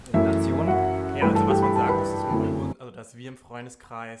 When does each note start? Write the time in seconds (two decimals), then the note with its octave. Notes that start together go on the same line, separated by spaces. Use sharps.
0.14 F#2 E3 A3 E4 E5
0.68 F#4 F#5
1.22 G2 E3 A3 B4 B5
1.35 A4 A5
1.49 G4 G5
1.62 B5
1.76 A5
1.89 B4 B5
2.30 F#2 D3 A3 C4 E4